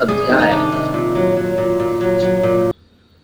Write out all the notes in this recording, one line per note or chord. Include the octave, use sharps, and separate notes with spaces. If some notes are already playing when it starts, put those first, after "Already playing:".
Already playing: C3
G3 G#4
D#3
D#4
C3 D4
C3
A#2
F#3
F#3
A#2
A#2
F#3
F#3
A#2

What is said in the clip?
अध्याय।